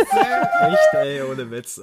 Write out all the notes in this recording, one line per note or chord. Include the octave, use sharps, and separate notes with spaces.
G5
F5
F5
D#5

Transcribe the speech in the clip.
echt, ey, ohne Witz.